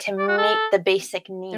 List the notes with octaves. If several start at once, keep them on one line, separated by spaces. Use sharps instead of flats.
D5
F#4
A4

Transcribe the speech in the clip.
To meet the basic needs.